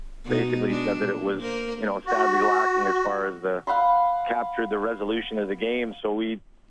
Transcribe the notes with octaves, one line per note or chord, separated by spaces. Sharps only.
B2 D#4
G#3 D4
A#2
A#3 A#4 C5
F#4
F5 F#5 B5 C6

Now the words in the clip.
basically said that it was you know sadly lacking as far as the captured the resolution of the game. So we